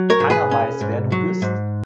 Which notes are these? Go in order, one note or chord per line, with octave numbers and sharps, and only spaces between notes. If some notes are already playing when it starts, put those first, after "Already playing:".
Already playing: F#3
A#4 C#5
G#2
G#4 B4
C#4
G#2
F#3
G#2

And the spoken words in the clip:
Keiner weiß, wer du bist